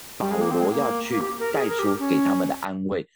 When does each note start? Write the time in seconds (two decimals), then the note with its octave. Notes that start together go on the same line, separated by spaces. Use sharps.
0.21 G3
0.31 G#3
0.41 A#3
0.51 C4
0.61 G#3
0.71 A#3
1.10 A#3
1.20 G4
1.40 A#4
1.54 G#4
1.69 A#4
1.79 G4
1.99 C#4